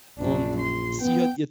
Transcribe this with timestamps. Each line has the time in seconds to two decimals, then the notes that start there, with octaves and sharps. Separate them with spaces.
0.18 A#1 F#2 D4
0.59 C6
1.01 B3 G5